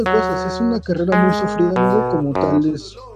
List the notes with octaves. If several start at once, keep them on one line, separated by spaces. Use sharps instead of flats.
F#3
G#3
B2
F#2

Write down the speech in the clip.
de cosas. Es una carrera muy sufrida, amigo, como tal es